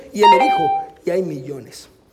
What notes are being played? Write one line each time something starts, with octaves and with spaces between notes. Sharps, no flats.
A#5
C5
G5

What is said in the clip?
Y él le dijo, y hay millones.